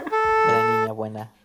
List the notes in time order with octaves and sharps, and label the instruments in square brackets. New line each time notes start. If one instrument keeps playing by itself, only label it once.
[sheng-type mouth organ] A4